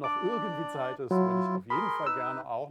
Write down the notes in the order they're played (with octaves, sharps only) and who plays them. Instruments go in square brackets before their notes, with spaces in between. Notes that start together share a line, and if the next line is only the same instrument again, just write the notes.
[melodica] D4 D5 [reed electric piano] D6
[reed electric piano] F#3 [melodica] E4 F4
[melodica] G#4 A#4 C6 [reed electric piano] B5
[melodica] D#4 B4 [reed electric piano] E6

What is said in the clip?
noch irgendwie Zeit ist, würde ich auf jeden Fall gerne auch